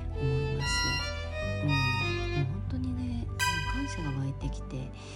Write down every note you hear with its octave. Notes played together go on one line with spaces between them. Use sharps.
A4
B5 F6
D5
D#5
A#5 D#6
F4
D#2
B5 G6 D#7